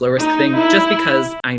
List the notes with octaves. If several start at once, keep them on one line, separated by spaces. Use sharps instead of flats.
D#4
E4